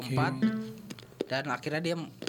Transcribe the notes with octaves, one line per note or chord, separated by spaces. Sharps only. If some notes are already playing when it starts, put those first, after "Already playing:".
C3
A3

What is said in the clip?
lompat dan akhirnya dia